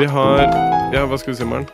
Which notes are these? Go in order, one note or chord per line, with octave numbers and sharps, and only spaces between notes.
C3 E3 A3
F5
F#5
G#5